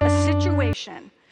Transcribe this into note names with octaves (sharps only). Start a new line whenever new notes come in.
F#2 D4